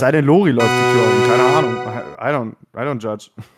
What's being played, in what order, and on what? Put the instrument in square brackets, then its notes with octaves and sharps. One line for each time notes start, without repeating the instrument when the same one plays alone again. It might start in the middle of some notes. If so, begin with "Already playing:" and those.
[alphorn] B2 [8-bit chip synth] F#5 B5 D#6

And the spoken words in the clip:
sei denn, Lori läuft zu Torven, keine Ahnung. I I don't, I don't judge.